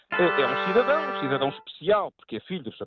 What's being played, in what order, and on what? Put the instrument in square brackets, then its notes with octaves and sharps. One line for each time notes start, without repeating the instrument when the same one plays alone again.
[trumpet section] G3 [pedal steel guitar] F4 A4 B4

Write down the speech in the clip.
é, é um cidadão, um cidadão especial, porque é filho do Sr.